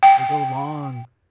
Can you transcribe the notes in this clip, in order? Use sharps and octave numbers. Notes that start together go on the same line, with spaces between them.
G5